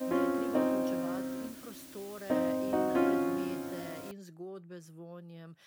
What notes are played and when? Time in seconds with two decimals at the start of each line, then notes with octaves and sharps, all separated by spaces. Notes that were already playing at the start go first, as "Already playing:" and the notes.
Already playing: C4 D#4
0.11 C#4 F4
0.54 C4 D#4
2.30 C4 D#4
2.73 D#4 F#4
2.95 C#4 F4